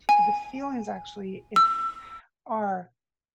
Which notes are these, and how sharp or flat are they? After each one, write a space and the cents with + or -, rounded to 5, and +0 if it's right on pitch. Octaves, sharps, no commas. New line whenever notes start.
G#5 -5
E6 +25